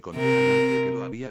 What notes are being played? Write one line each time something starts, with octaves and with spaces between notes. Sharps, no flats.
C3 A#4